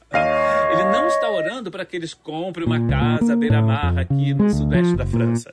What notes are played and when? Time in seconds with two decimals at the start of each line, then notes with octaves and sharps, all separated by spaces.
0.14 D#2 C#5 D#5 F5 D#7
2.66 A#2
2.89 C#2
3.01 A#2
3.21 A#3
3.50 A2
3.83 F2
4.10 C#3
4.39 G#3
4.53 D2
4.75 F3
4.94 F#1
5.13 A#2